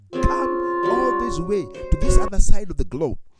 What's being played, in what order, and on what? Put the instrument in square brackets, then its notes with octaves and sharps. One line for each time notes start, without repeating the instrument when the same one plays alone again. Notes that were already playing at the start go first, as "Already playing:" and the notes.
[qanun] C4 C#4 G#4 [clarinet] F4
[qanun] G3 C#4 F#4
C5
[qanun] C#4 C5 C#5 [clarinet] F#4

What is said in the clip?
come all this way to this other side of the globe.